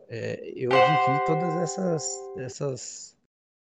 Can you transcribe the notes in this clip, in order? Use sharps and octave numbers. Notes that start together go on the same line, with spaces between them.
G4 C5 F#5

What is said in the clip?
É, eu vivi todas essas, essas,